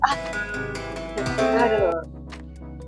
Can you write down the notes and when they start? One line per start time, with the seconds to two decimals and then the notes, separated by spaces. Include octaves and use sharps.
0.11 E3 B3
0.33 G#3
0.54 C3
0.75 E3
0.96 E3
1.18 C3
1.26 B3
1.38 G#3 A3 C4
1.59 G#3